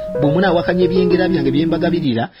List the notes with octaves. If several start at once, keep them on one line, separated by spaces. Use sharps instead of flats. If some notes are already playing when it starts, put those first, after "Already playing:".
Already playing: D#5
F#3
B4
B2 C#5
F#3
A#2
F#3
B2 A#4
F#3 G#4
B2 E4
F#3
C#3
F#3
B2 D#4
F#3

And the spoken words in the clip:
bwe munawakanya ebyengera byange byembagabirira